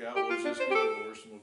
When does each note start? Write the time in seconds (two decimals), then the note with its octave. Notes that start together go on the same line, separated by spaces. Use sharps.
0.16 G4
0.30 F4
0.45 D4
0.60 C5
0.71 G4
0.75 A4